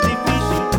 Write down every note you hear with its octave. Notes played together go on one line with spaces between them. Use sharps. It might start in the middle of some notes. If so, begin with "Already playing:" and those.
Already playing: D5
B3
D#4
G#4
B3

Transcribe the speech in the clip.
difícil.